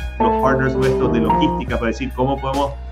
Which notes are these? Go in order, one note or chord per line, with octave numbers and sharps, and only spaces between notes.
A3 A5
C3
G3
D#2
F3 A#5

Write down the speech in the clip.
los partners nuestros de logística para decir cómo podemos